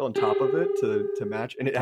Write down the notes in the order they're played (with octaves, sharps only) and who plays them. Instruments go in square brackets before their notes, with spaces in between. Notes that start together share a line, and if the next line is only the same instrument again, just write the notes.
[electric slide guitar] G4 G#4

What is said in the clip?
on top of it to to match, and it Yeah.